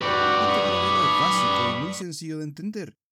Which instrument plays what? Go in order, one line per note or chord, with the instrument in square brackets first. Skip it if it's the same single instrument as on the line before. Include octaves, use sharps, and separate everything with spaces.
[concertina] F#4 F#5 G5 [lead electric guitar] B4 D5
[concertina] B5 C#6 D#6